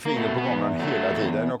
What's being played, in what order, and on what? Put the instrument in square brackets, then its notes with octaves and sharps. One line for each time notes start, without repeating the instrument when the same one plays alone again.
[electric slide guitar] A#3
B2 A3
B3
E2
F#3 A3
E2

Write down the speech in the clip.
fingret på kameran hela tiden. Jag